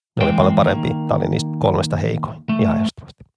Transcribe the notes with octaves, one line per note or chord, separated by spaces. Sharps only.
E3 G#3 A#3 C4 C5 G5
D#3 A#3
A3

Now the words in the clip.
Ne oli paljon parempia. Tää oli niistä kolmesta heikoin, ihan ehdottomasti.